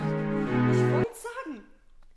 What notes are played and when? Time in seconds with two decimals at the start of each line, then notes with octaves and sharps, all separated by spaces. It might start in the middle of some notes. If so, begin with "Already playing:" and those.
Already playing: D#3 G#3 C#4
0.45 B2 G#3 B3 D#4 F#4